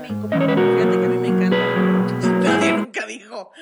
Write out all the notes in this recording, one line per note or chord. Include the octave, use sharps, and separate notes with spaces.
G#2
E3 G#3 C#4 D#5
C#5
B4
B2 F#4 A#4
F#3 A#3
B2
F#3 A#3
B2 G#4 B4
F#3 A#3
B2
F#3 A#3
G#2 E4 G#4
E4
G#3